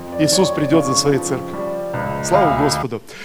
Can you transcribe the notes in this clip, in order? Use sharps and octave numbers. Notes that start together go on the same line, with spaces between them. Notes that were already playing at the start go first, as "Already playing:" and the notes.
Already playing: F2
D5
F2 C#5
D5
C#3 C#6
F3
G3
C#2
D2 F5